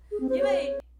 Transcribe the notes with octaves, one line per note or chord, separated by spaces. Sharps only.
G#4
C4
C5
C#5